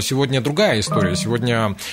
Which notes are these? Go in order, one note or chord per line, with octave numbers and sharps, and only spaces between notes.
D#3 F#3 G3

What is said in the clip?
сегодня другая история. Сегодня